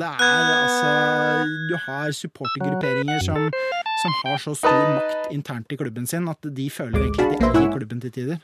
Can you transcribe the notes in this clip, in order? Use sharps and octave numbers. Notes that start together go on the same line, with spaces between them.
B3 F#6 G#6
E6
F#3
B4
F#5
F#2
A4
C5
F5
A5
C6
G5
D#4 B4 D#5 A5
A1 D2 G#3 D6
D4 F#4 G#4 F5 A5 B5
A#1 A#3 B4 C5 E5 C6
G#2 E4 C#5 F#5 G#5 E6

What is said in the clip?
det er altså Du har supportergrupperinger som, som har så stor makt internt i klubben sin at de føler egentlig at de eier klubben til tider.